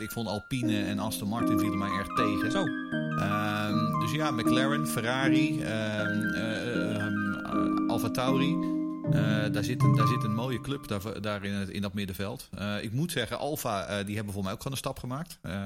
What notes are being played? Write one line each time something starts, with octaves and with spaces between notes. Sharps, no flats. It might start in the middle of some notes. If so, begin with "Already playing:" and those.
Already playing: F6
F3 C4 D#4
F3 C4 D#4 D6
D6
C6
C6
D#6
F3 C4 D#4 D6
G6
G#6
D#3 A#3 D#4 G6
D#6
D6
D#6
D#3 A#3 D#4 D6
C6
D6
D#3 A#3 D#4 D6
D#3 A#3 D#4
F3 G#3 C4 D#4 F6
G6
F6
G6
G6
F3 G#3 C4 D#4 F6
F6
G6
D#6
F6
F3 G#3 C4 D#4 D6
F3 G#3 C4 D#4 C6
C3 D#3 G#3 D4
C3 D#3 G#3 D4 C6
C6
D6